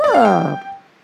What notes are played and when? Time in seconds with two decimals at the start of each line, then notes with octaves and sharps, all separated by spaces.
0.04 D5
0.14 F5
0.25 G5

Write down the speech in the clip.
Ah,